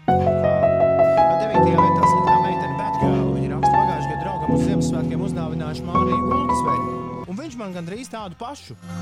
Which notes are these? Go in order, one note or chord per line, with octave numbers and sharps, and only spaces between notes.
F#1 F#2 C#3 F#3 F#5
E5
D#5
E5
E5
E5
G#5
F#1 F#2 E3 A5
B5
B5
A5
C#2 C#3 F#3
G#5
A5
E1 E2 C#3 E3
E1 E2 B2 F#3 C#6
C#6
C#6
B5
C#6